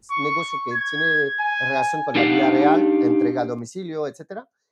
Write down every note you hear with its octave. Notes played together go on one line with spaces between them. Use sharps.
C#6
G#6
G#5
D4 D#4 G4 F5 F#5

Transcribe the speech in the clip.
negocio que tiene relación con la vida real, entrega a domicilio, etcétera,